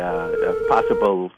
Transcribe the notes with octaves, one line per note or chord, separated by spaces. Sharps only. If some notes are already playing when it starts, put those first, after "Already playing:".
A#4
A4
A#4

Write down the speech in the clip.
uh, a possible